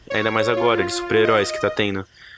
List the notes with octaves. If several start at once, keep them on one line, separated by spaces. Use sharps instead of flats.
C#5
F4
D#5